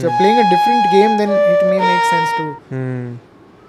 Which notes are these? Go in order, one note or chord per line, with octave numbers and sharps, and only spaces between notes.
G#5
D5
A#4